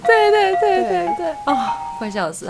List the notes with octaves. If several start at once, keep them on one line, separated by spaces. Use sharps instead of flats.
F5
F5
G#5
G5
A#5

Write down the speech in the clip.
对对对对对对，哦，快笑死！